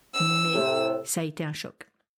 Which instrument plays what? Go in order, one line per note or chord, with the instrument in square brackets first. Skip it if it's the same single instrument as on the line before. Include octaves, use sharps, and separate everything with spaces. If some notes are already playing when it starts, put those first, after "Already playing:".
[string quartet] E6
[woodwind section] A2 C3